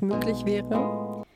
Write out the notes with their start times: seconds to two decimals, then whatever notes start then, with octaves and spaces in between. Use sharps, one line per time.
0.11 B1 B2 G#3
0.73 A2 G#3 B3 F4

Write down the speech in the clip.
möglich wäre?